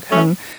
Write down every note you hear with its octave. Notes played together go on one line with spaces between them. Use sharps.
F#3 A3 C#4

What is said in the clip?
können.